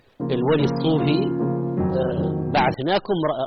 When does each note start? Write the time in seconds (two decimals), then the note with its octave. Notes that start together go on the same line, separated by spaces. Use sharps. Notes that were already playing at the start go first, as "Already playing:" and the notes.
0.20 C#3 F3 A#3 F4
0.59 C#3 F3 A#3 F4
0.99 C#3 F3 A#3 F4
1.39 C#3 F3 A#3 F4
1.77 F2 D#3 F#3
2.17 F2 D#3 F#3
2.58 D#3 F#3